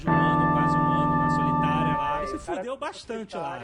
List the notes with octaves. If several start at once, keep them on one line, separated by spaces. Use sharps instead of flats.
E2 D3 D5 A5